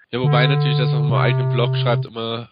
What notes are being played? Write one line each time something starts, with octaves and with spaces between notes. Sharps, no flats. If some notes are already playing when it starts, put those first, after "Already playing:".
D3
C3